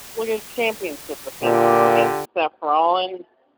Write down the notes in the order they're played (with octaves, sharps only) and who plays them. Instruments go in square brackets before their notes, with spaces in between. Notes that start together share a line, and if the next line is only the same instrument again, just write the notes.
[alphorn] A#2 [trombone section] D3 F4 G4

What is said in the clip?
look at his championship defenses against Seth Rollins,